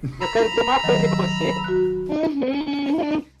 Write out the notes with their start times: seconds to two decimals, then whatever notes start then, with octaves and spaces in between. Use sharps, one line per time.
0.21 A#5 B5 E6
0.84 D#3 F#3
1.64 F#4 F#6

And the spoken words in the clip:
Eu quero dizer uma coisa pra você. Uhum.